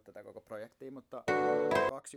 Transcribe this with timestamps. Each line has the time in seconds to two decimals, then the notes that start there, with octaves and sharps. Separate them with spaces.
1.28 D3 F#4 B4 C#5
1.47 B4 D5 C#6
1.71 E4 C5